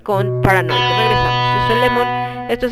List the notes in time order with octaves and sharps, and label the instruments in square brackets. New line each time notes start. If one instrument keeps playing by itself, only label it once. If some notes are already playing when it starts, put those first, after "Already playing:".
[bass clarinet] B2
[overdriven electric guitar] B3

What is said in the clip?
con Paranoid. Regresamos. Yo soy Lemon, esto es